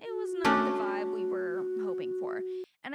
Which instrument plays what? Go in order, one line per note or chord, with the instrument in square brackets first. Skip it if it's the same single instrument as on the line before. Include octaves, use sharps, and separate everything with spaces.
[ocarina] F#4
[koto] A3 C#4 D4